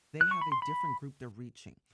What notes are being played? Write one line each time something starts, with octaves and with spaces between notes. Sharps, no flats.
F#6
C#6
B5
C6
B5